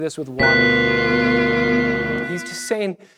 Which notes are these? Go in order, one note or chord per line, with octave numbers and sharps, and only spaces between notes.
D2 B2 B3 F4 A#4 F#6 B6